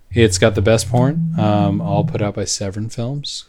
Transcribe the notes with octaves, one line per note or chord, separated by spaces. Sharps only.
F#2
F#2
B2
E3
F#3
E3
E3
D3
B2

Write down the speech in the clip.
It's got the best porn, um, all put out by Severin Films.